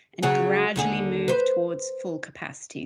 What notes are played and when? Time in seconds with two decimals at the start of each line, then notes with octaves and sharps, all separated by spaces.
0.23 C#3 F#3 G#4
0.76 D#2 D3 G#4
1.28 B4 C5